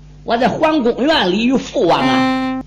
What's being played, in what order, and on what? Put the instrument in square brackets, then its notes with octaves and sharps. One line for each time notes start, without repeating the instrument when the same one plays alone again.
[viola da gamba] C4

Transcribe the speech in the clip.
我在皇宫院里与父王啊